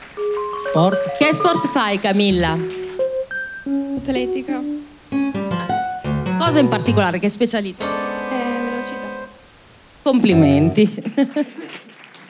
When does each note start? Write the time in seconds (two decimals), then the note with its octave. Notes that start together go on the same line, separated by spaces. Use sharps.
0.17 G#4
0.37 C6
0.53 C#6
0.66 C#5
0.77 D6
0.92 C#5
1.09 F5
1.22 A4
1.40 A4
1.55 F4
2.30 D#2
2.48 F#4
2.99 C5
3.31 G6
3.66 C#4
3.97 C2
4.16 F#4
4.49 D4
5.12 C#4
5.34 G3
5.51 F3
5.69 F#5
6.04 D2
6.26 F#3
6.46 B2
6.86 G#2
7.80 G#3 B3 C#4 D4 A4 C5 D5
10.31 F#2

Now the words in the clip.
Sport? che sport fai Camilla? Atletica, Cosa in particolare? Che specialità? eh, velocità. Complimenti.